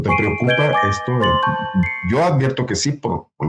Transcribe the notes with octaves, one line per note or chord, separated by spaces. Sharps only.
G#5 C#6 C7 D7 D#7
B4 D#5 G6 G#6 D7 G7
G#5 D6 A6 A#6
C5 C6 A6 F#7
A5 C#6 G6
C7 C#7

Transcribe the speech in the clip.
¿Te preocupa esto? Yo advierto que sí por,